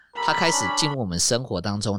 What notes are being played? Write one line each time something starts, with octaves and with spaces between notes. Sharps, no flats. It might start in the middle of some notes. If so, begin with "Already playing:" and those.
G4 A4 A#4 B5
C#4 D4